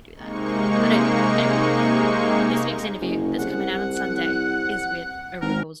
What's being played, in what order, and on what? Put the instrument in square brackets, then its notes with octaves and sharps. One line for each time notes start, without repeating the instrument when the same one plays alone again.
[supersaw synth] C3 G#3 A#3 D#4 C#6
[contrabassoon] F#1
[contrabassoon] C2 [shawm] F#5
[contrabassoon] G#1 [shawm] A#4